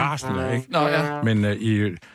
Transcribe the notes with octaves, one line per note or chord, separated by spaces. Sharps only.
C3
D3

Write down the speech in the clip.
rasende, ikke? Nå, ja. Men uh, i